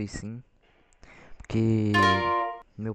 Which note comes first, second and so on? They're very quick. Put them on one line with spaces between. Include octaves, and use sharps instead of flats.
F4 D5 A#4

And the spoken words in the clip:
ir sim. Porque meu